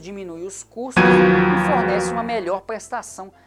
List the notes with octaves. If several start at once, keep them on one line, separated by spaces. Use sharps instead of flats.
D#2 F3 F#3 B3 G#6 D#7